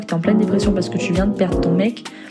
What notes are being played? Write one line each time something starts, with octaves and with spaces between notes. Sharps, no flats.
B1
B2 G#3 B3 D#4
A#2
G3 B3
C2
C3 F3 A#3 C#4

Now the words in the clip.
que t'es en pleine dépression parce que tu viens de perdre ton mec,